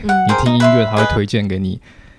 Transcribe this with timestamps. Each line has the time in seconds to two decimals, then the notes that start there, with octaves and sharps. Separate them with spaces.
0.09 F#5
0.29 G#4 A#4 C5 G5
0.46 D#4
0.60 B4 E5 C6
0.97 G#4 B4 D#5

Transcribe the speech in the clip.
嗯，你听音乐，他会推荐给你，